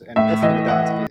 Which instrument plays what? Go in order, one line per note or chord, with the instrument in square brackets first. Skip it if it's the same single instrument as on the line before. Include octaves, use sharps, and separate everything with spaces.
[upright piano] A2 E5
E3 D#5
E3 F#5